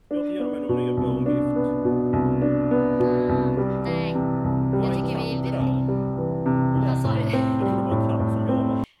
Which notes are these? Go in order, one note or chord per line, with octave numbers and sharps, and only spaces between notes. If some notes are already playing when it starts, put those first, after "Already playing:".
D4
B3
B2
C2
D4
B3
B2
C2
D4
B3
B2
C2
G3
E3
C3
C2
G3
E3
C3
C2
G3
E3
C3
C2
A2
C4
G3
A2
A2
C4